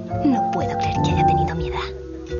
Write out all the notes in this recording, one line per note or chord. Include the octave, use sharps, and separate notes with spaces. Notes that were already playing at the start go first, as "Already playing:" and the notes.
Already playing: A2 F3
F5
G5
F5
G5
E2 D3 F3 A5
G5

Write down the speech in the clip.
No puedo creer que haya tenido mi edad.